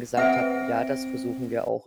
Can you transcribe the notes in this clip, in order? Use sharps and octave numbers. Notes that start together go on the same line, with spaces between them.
C4 B4 E5 F#5 A#6 D7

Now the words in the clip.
gesagt habe, ja, das versuchen wir auch